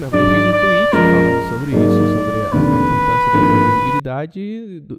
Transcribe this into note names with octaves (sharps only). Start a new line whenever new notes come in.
G#2 F#3 D4 D5
D5
F#2 F3 G#3 A#4
G#2 F#3 A#3 D#4 D5
F1 D#2 D3 B4
G#1 G#2 F3 A#3 D4